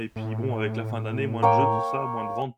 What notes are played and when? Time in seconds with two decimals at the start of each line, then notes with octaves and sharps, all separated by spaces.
0.16 A2
1.42 A#3 C#5 G5